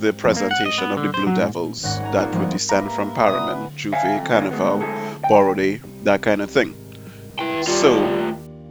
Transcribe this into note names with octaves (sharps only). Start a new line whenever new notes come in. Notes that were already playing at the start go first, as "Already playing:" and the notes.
F2
A#3
F#5
D#5
B3
D3
C5
F#3
G#2
G#1 G#2 C#4 F#5 A#6
G#5 A#5
A#3 C4 D4 F4 F#4 G#4
G1 F3 G#3 B3 C4 D#5
A#3 B4 E5 A#5
B3 B4 D5 E5 G#5 D#6
E5 F5 G#5
F2
E3 A#3 C#4 D4 E4 F4
G#3 B3
G#3 E4 G#4 A4
G5
E4 B4 G5
G3 A3 F4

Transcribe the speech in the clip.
the presentation of the Blue Devils that would descend from Paramin, J'ouvert, Carnival, Borrowed, that kind of thing. So